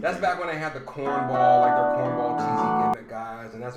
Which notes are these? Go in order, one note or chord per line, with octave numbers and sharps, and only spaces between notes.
B3 E4
F#4 D5 E5 F#5
D4
E3
A2 A4
E3 F#3 D6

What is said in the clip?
That's back when they had the cornball, like their cornball cheesy gimmick guys, and that's